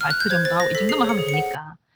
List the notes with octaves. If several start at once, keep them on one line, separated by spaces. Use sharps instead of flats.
F6
F#6
G6
C5 G#6
C5 A6
C5 A#6
A4 B6
G#4 C7
C#5 C#7
G#4
C#7
F#5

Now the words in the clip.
발표 정도 하고 이 정도만 하면 되니까.